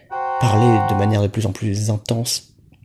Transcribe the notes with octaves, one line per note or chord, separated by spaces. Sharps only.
F#4 C5 F#5 G5 A#5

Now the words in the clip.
parler de manière de plus en plus intense